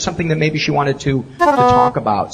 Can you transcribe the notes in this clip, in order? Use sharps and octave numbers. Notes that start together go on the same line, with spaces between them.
F4
D4
C#4
B3